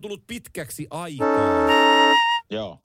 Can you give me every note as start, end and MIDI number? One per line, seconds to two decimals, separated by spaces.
1.20 2.11 61
1.20 2.11 63
1.20 2.11 69
1.68 2.37 82